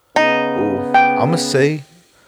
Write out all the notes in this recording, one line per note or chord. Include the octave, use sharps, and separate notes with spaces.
C#3 B3 D#4
G5